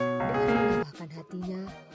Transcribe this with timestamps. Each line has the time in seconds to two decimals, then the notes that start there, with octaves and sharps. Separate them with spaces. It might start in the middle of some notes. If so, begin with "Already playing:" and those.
Already playing: B2 C#5
0.20 C#2
0.34 G#4
0.48 A#3
0.55 G#4